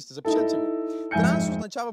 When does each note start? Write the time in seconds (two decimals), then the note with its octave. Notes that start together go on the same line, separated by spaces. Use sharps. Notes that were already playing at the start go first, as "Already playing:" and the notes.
0.25 D#4 E4 A4
1.11 F2 G#2 E5 G#5 G6 C#7